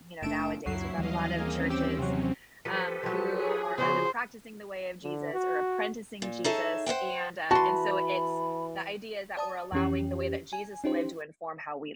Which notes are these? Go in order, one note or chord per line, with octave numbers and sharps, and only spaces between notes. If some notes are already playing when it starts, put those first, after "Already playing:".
F#1 A3 D4 D7 E7
C#2 F#2 F#3 E4 C7
D#2 E3 G3 D#5 F5
A#3 C4 C#4 G#4
G4 D6 E6
C3 F#3
F3 G4 A4 B4
F3 F#3
G#4
C#3 F3 B3 F#4 C5
D3
F#4
A#2
D#4 G#4 A4 C#5 E5
C5 D#5 F#5 G5
E3 F#4 A5 B5 C6
D5 A5 D#6
F2 E3 C#4 G4
G#5
C#4 D#4 G4 C5